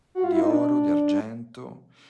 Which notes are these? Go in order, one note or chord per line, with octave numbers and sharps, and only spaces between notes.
F#4
F4
E4
D#4
D4